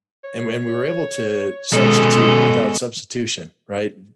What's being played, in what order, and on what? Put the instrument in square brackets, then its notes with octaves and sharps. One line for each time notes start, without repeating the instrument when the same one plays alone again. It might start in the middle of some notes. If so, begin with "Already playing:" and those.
[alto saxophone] C#5
[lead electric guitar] B2 C#4 [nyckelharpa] G#3 [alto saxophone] A4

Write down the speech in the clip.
and, and we were able to substitute without substitution, right?